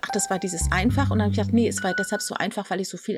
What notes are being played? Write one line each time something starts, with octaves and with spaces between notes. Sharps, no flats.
G5
C#2
G2
F#6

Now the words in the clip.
ach, das war dieses einfach. Und dann habe ich gedacht, nee, es war deshalb so einfach, weil ich so viel